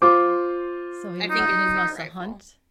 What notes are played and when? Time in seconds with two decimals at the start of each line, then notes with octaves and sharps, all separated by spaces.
0.02 F4 C5 D6
1.30 D#4